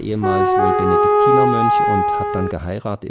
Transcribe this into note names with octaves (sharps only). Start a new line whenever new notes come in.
F#4
G#4